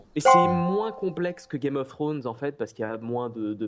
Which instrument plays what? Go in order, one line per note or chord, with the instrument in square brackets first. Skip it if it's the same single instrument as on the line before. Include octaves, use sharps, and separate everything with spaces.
[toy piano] C5 F#5 G5 C6